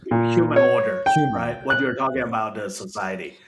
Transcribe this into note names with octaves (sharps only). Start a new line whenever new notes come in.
A#2
C#5
G5
F#6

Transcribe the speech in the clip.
human order, human right? Order. What you're talking about the society.